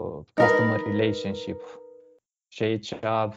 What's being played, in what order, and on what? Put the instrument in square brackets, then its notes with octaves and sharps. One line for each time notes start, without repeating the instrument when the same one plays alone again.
[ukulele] D#4 A#4 B4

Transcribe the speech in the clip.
customer relationship. Și aici,